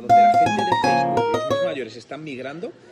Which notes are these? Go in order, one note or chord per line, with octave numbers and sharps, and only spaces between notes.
F5
F5
G#5
G#5
A#5
C#3 F3 A#3 G#5
A#4
D#5
C#5